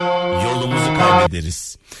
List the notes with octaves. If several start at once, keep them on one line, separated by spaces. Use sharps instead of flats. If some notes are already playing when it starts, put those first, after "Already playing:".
Already playing: F3
D#3
F3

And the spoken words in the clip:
yolumuzu kaybederiz.